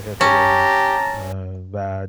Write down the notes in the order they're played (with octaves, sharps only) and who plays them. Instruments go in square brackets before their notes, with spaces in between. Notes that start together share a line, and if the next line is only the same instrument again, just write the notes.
[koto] C#4 [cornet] G4 [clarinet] A5 [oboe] A#5